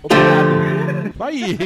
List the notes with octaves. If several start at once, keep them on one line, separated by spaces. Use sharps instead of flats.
D3 F3 A3 G4